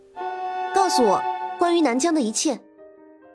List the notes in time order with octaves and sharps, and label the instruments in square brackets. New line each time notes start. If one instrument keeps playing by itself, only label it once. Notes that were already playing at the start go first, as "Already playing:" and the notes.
[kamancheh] F#4 A5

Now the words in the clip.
告诉我关于南疆的一切。